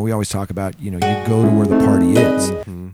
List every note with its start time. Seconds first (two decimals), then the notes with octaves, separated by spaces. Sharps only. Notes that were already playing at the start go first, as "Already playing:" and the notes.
1.02 F#4 G#4
1.44 G#3 C#4 E4
1.71 A3 C4 D#4
2.15 G#4 B4 D#5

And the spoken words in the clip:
we always talk about you know you go to where the party is. Mm-hmm.